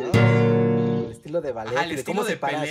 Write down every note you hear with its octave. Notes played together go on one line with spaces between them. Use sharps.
A#2 D3 F#3 A#3 F4 A#4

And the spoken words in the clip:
¿no? El, el estilo de ballet, Ajá, el y de estilo cómo de se para pelea,